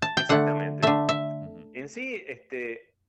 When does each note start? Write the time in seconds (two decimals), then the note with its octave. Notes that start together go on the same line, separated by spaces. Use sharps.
0.02 A5
0.17 G5
0.29 D3 A3 F#5
0.82 D3 A3 E5
1.09 E5